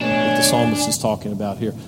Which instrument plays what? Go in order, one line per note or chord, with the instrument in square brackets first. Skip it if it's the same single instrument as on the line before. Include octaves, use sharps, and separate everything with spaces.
[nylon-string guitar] B2 A3 [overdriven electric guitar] D4 [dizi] C#5 [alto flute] G#5